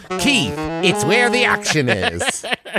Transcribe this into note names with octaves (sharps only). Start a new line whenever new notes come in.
F#3
F3
C#3
D3
D#3
E3
F#3
A3
G#3